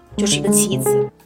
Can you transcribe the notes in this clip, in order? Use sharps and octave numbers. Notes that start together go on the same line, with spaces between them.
G#3
D3
G#3
C3
G#4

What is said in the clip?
就是一个歧义词，